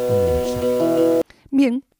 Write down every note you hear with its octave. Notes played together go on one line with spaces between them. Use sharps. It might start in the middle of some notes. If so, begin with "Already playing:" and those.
Already playing: B2
B3
B2
B2
B2
E3
E3